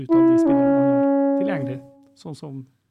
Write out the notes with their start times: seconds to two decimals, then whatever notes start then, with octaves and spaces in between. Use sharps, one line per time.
0.10 E4
0.46 C#4